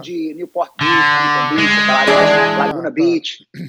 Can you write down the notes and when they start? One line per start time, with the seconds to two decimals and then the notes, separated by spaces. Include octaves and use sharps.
0.81 D3
1.58 G#3
2.07 E3 D4 G#4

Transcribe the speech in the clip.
de Newport Beach, Huntington Beach, aquela área mais tá, Laguna tá, Beach, tá.